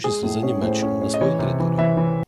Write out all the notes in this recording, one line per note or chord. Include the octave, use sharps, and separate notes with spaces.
G#3 G#4
A2
C#4
A2 C5
C#4
C#4
D#5
E3 C#5
C3
E3
E3 E5
E3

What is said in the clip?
числі за Німеччину на своїй території.